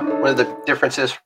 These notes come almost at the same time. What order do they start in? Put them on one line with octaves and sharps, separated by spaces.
D4 D#4 C#5 A4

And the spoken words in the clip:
one of the differences